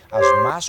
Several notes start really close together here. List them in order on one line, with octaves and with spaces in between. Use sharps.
C#5 G4 C5